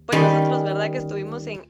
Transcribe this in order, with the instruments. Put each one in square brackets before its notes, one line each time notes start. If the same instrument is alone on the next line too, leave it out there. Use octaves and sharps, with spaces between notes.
[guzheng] D#3 G3 C#4